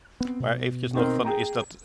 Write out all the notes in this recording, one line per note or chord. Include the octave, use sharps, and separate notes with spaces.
B3 C4
B2
D#3 C4 A#4
G#4 G5 A#5